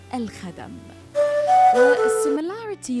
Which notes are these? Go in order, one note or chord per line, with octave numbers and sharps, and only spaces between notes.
D5
F#5
B4
A4